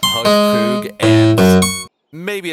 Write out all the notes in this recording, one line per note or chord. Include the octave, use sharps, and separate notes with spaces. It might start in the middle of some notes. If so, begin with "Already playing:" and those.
C6
G#3
A2
F#2
C#6